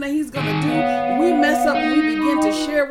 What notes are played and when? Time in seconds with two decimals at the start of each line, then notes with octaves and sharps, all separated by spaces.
0.36 D#3 G#4
0.68 B3 C#5 F5 F#5
1.75 D#4
2.20 B5 C#6 D6
2.36 D#5 G5
2.53 F4 B4